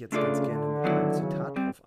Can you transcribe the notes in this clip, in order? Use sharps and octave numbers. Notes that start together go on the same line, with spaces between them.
C#3 A3 D4 F4 A4 D5
D3
D#3 F#3 B3 E4
C#3
G3 C4